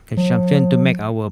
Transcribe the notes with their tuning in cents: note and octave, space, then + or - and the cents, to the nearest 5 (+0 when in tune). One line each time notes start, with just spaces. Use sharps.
F3 +45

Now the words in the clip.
consumption to make our